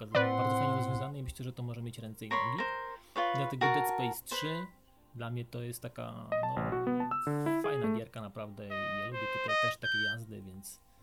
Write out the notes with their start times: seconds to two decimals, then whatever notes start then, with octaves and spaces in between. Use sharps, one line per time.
0.15 A2 C4 B4 D5 F#5 C6
2.31 A#4 C#5 B5 C6
2.58 A#4 C5
3.16 F4 B4 C#5
3.61 F#4 A#4 A5
4.31 B4 C5
6.32 D#5
6.43 A5
6.56 A1
6.72 F#4
6.87 B3
7.00 A5
7.11 E6
7.27 D3
7.46 E4
7.64 G#4
7.84 A3
8.71 D#5
9.13 C5
9.48 D#5
9.84 G6